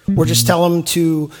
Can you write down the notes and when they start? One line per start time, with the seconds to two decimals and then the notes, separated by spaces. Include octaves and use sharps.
0.08 G3
0.16 C3
0.24 A#2